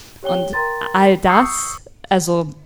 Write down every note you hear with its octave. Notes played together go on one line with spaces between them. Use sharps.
G4 C#5 G5 G7
A#4 G5 A#5 C6 A6
C#6 D#6 E6 G6 C7 C#7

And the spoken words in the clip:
Und all das, also